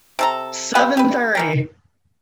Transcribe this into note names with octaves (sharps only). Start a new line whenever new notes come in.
C3 A4 A#5
G4 B4 F5 G5
G4 B4
E3 A#4 G5